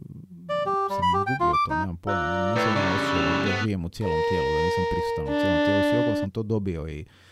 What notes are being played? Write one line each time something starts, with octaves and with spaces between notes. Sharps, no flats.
D5
G4
G3
B5
G4
G5
F4
D6
D#4
F4 D5 A#5 E6 F#6
A2 B4 E6 A6 C#7
C#3 G3 D4 C#6
A2 C#4 G4 F#6 E7 F7
C3 B3 A4
A#4
D4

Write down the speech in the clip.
sam izgubio to, nemam pojma, nisam imao osjećaj da, da žijem u cijelom tijelu, da nisam prisutan u cijelom tijelu, svi sam to dobio i,